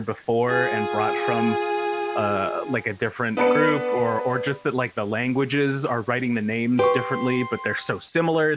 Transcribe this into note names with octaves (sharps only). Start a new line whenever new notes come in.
F4 G#4
B3 D4 B4 C#7
G4 B4 C6 C#6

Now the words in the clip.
before and brought from uh, like a different group, or or just that like the languages are writing the names differently, but they're so similar